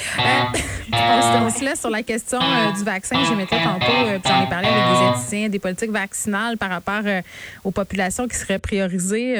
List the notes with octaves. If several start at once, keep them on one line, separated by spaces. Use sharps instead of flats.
B2
A#2
E3
E3
E3
B2
C3
C3
B2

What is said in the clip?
Euh, on, se, on se laisse sur la question euh, du vaccin. J'émettais tantôt, euh, puis j'en ai parlé avec des éthiciens, des politiques vaccinales par rapport euh, aux populations qui seraient priorisées.